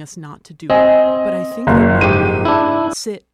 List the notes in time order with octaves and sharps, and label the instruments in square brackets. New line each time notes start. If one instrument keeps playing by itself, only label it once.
[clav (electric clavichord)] C4 [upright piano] D#5 G#5
[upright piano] F#1
[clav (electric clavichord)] G#2 G4 [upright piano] D#7
[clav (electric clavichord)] D4 E4